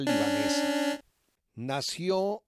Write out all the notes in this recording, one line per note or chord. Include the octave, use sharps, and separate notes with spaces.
C#4 D4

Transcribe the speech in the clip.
libanesa. Nació